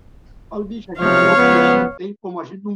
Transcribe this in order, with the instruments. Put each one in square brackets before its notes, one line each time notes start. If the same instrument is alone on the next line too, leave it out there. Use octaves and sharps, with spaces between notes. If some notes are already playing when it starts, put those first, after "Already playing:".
[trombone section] B1 C3 F3 [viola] C#5 F5
[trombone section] C#2 F3 B3